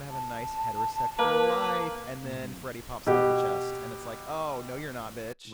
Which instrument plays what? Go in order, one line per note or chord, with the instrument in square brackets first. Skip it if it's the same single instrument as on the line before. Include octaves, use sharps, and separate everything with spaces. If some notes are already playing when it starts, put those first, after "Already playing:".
[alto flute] A5
[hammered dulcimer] A#3 [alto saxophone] B4
[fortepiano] B2 G4